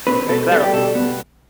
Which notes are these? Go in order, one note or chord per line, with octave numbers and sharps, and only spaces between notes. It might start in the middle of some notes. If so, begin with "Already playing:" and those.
C4 B4
B2 A4
G3 A4
G4
B2 A4
B3